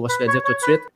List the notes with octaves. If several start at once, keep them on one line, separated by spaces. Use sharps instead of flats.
B4
C#5
C#5
B4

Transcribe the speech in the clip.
va se le dire tout de suite.